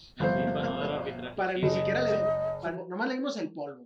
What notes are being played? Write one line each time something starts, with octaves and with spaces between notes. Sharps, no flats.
G1 F3 C5
F#1 D#5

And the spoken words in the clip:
Así, para no dar arbitraje. Para sí, ni güey. siquiera le. para- nomás le dimos el polvo.